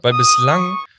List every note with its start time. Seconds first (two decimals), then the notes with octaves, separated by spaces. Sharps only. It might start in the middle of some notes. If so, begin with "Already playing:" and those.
0.12 D#6
0.50 C#6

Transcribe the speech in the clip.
Weil bislang,